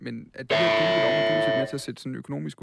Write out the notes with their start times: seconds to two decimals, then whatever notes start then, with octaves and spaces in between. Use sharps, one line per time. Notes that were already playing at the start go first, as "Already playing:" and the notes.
0.51 C#5 E5